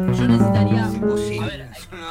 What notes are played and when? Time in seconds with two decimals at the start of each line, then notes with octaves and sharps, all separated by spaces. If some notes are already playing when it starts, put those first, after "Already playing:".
Already playing: F#3
0.08 B2
0.19 B2
0.29 A#2
0.40 A2 G3
0.55 G#2
0.71 A2
1.02 G#3